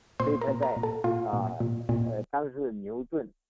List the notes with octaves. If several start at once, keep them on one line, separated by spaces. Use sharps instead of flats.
A#2 C5
A#4
A#2
A#4
A#2
A4
A#2 F4
A#2
A#2
A#2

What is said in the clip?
所以他在啊呃当时牛顿